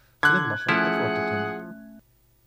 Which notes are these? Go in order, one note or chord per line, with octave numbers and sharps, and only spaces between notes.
D3 F#6 G#6
F3 A3 C#4 E4 G#4 F#5